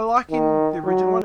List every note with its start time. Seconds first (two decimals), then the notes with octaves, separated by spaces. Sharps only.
0.31 D#3
0.85 F#3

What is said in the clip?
like in the original one,